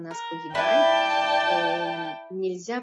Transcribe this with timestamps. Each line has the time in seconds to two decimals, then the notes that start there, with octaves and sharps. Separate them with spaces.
0.11 A#4
0.55 E4 B4 D5 G5 A5